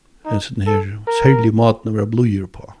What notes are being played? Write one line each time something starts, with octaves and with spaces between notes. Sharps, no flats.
D#4
A4
A#4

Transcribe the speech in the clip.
en sånn her særlig maten å være blodgjør på.